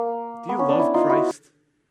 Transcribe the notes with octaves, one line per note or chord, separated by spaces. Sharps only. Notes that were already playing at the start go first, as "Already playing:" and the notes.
Already playing: A#3
B3
C#4
D4
E4
D#4 F4
E4 F#4